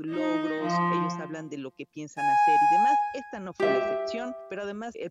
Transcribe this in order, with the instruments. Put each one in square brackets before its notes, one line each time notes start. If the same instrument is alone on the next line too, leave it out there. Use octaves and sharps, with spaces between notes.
[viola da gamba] D#4
F3
[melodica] G#5
[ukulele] G4 E5